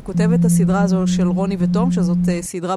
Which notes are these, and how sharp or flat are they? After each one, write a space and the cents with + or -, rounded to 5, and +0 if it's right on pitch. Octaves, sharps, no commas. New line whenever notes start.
F3 -30
F#3 -45
F3 +25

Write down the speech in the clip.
כותב את הסדרה הזו של רוני ותום, שזאת uh, סדרה